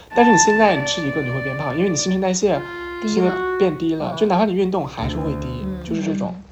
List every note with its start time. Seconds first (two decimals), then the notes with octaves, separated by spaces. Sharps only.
0.13 A5
0.74 D5
2.53 F4
3.22 F#4
4.97 D2